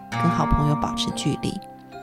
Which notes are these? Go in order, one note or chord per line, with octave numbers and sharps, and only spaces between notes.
A#2 A#3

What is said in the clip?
跟好朋友保持距离。